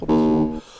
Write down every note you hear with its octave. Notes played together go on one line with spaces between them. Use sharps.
D#2